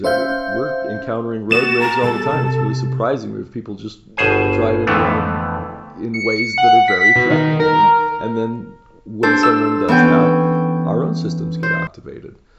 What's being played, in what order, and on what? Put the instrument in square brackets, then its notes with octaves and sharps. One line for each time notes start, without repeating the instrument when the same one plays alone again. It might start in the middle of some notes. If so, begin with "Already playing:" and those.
[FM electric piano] C#4 C5 E5 F5 G6
[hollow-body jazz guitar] A#3 [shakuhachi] F#4 [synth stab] A6 E7
[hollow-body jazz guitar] G#4 [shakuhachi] A#5
[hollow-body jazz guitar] B2 G3 G#4 [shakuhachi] A4
[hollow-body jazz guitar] C3
[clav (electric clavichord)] G1 B2 G#4 C5 G#5
F2 D3 E3 A3 B3
[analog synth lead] C#7
F#5
B6
B2
D#3
A#4
[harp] D4 A4 C5
E6
E3 B3 C#4 G5
C5